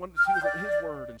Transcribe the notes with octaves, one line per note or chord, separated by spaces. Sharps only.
F6
G5
G6
D5